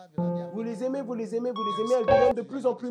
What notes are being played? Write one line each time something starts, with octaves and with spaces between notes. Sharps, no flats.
F3
C#6
C5 C#5 G5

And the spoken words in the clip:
Vous les aimez, vous les aimez, vous les aimez, elles deviennent de plus en plus